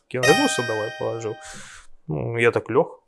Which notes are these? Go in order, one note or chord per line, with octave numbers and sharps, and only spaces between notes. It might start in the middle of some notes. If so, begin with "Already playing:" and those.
D#5 G5